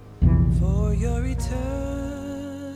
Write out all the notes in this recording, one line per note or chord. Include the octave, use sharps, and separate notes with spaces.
A#1 E2 C3 E3